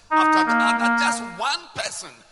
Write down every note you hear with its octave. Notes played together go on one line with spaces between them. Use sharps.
D#4
A#3
A#3